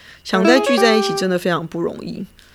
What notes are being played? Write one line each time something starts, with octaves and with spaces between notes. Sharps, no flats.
A3
E4
G#4
C#5
G4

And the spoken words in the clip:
想再聚在一起，真的非常不容易。